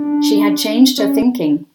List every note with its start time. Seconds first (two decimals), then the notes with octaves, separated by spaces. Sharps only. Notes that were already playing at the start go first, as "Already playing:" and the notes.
Already playing: D4
0.98 C#4